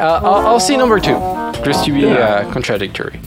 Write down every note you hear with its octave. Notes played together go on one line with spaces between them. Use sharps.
G#3
C#4 F4 A4
F#3
A3 C4
G#2
E3 G#3 B3 D4
F#3
A#3 D#4
A#2
F#3 A3 C4 D#4
G#2
F3 G#3
A2
F3 A#3